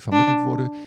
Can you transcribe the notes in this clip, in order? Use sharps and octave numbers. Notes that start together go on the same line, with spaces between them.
D4